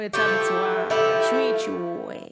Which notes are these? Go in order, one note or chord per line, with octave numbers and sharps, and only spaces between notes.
F3 A3 E4 G4
F3 A3 E4 G4